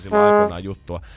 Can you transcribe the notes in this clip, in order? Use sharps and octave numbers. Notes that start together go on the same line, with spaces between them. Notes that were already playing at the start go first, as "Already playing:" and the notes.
G#3